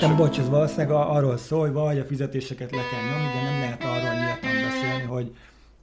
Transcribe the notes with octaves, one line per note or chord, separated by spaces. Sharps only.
G#2 C4 E4 A5 A#5
B3 B4
E4
C4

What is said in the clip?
Szerintem, bocs, ez valószínűleg arról szól, hogy vagy a fizetéseket le kell nyomni, de nem lehet arról nyíltan beszélni, hogy,